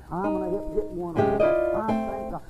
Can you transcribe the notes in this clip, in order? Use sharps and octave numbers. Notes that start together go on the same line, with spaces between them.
D#4
F#2 C3 G#3 G4 E5
E4 F4 D5 D#5
A3 C4